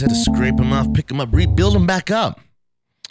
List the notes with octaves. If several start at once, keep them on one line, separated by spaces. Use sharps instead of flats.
A#3
D2 A3 C4
D#2 G#2